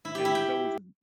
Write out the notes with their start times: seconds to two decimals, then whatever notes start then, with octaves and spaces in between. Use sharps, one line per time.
0.05 E4
0.15 G4
0.25 E4
0.35 G5